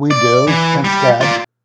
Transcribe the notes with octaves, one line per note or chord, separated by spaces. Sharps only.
D5
E3
G3
F4 D5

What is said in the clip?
we do instead.